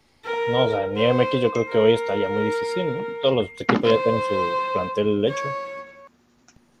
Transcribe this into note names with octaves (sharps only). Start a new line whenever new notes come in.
A#4
C5
A#4
C5
C#5